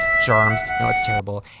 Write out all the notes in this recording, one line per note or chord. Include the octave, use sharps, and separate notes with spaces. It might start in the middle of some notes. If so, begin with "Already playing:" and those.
Already playing: E5
F#5
F#5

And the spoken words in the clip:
germs. No, it's terrible.